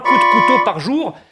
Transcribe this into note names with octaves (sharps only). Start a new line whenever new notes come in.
F4 D5 B5 C#6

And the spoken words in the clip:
coups de couteau par jour,